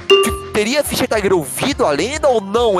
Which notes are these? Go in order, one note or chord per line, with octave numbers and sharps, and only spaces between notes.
G4 F7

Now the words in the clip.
Teria Fischer Tiger ouvido a lenda ou não?